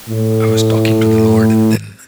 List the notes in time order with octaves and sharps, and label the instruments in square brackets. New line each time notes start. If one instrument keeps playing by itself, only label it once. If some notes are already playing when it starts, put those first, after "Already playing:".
[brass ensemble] A2